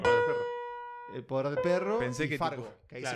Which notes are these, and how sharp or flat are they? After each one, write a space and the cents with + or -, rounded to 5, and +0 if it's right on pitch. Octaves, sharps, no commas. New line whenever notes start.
B4 -45
B4 +35